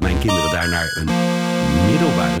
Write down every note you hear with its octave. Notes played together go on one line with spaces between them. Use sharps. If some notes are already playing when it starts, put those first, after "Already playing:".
C#2
D#5 A#5 D6
F#6 G#6
F3 A#3